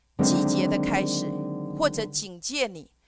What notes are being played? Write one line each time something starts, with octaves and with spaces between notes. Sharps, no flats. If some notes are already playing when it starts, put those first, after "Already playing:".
D3 D#3 F#3 G#3 A#3 C4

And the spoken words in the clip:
季节的开始，或者警戒你，